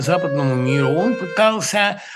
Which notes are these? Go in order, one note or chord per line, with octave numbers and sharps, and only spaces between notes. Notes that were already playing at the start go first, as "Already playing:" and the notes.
C#5
C5
A#4
C5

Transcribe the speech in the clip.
западному миру он пытался